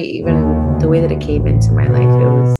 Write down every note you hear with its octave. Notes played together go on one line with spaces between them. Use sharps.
D#2
D2
A1
B2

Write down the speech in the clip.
even the way that it came into my life, it was